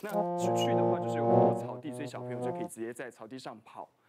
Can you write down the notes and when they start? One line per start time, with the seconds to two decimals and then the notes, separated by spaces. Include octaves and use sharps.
0.11 F3 G#3
0.40 A#2 F#3
0.69 F3
0.88 F#3
0.98 A#2
1.07 F3
1.27 B2 F#3
1.55 B2
1.83 B2
2.12 B2
2.41 F3 B3